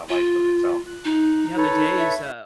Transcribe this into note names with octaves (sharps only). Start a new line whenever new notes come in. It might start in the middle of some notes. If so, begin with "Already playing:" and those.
F4
F#6
D#4
A4 B4 C#5
E5